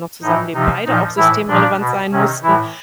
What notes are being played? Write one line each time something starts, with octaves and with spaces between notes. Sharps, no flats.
A2 E3 D#4
C3 F3 D#4
A#2 F3 D#4
A2 E3 E4
A#2 F3 D4
B2
C3 D#3 C#4
A2 E3 E4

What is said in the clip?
noch zusammenleben, beide auch systemrelevant sein mussten.